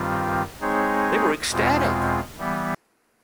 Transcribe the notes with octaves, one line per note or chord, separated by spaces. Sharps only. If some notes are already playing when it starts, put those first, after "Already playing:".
Already playing: G2 D#3 G3 C4 F4
G#3 C4 D#4 G#4 C#5
E2 B2 G#3 C4 F4
E3 G3 B3